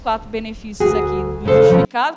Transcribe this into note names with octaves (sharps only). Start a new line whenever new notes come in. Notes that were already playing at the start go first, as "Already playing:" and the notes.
D2 F#4 G#4
A#2 C#3 G#3 A4 C5
B2 F3 F#3 A3 C#4